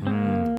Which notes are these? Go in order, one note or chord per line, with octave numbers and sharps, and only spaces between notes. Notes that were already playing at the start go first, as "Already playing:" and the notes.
C4
A#3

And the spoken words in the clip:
うん。